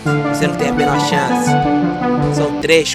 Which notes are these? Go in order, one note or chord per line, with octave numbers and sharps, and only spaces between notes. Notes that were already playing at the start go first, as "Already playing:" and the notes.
D3 F5
D4
F3
B3
D3 F#5
D4 B5
F3 A5
B3 G#5
D3 F#5
D4
F3
B3
D3
D4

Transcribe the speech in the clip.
você não tem a menor chance. São três